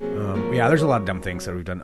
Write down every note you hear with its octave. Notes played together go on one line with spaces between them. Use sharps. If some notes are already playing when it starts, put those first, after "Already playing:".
Already playing: C3 F#3 A#3 G#4 C5
G#2 F3 A#3 A#4 C#5
F#2 F3 G#3 A#4 C#5
C3 F#3 A#3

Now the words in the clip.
Um, yeah, there's a lot of dumb things that we've done.